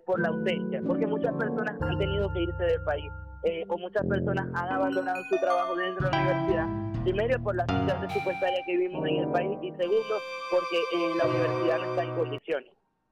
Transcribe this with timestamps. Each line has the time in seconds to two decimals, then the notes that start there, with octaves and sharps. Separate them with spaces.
0.14 D#3 E3 F#3 A3 B4
0.51 F#3
0.82 F3 F#3 C#4 D#4 D5
1.23 D3 F#4 A4 C5 C#5
1.39 A#3
1.80 C2 F#2 D#3 C5 A5 F6
3.46 G3
3.98 F1
4.71 C#4
4.92 F#6
5.15 D#7
5.33 E5
5.50 D6
6.00 C#3 E3 F3
6.13 E4 G5
6.48 A#1 G#2 G3
6.94 D#1 A#2
7.69 F#2 D3 F5
8.10 G5
8.93 F#1 D#3 G3
9.86 C5 D6
11.22 B2 D#4